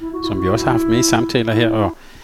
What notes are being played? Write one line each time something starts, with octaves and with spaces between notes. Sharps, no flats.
E4
F#4
E4
F#4
E4
E4
E4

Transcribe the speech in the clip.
som vi også har haft med i samtaler her. Og